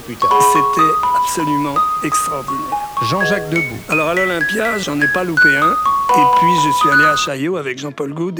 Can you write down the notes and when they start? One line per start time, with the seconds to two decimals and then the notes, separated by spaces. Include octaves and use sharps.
0.22 C#6
0.31 G#4 C#5 F#5 B5
0.55 C#6
0.79 D#6
1.03 B5
1.40 B5
1.76 D#6
2.12 D#6
2.48 C#6
2.72 G#5
2.97 C#6
3.21 G#4 B4 D#5 F#5 G#6
3.56 C#7
3.92 D#7
4.17 B6
4.41 G#6
4.65 B6
5.02 G#6
5.37 F#6
5.62 D#6
5.86 C#6
6.09 B4 F#5 B5
6.33 B5
6.58 B5
6.81 D#6
6.92 F#6
7.03 D#6